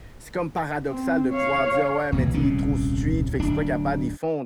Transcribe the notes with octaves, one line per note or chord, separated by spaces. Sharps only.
C4
C#5 F5
C#2 B2 E3
D#1 C2 C#3 C#4
D1 D4